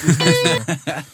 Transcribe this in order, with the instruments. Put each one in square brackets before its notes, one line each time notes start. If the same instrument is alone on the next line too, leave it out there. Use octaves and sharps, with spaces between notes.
[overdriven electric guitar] B4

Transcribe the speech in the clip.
Ich nicht so.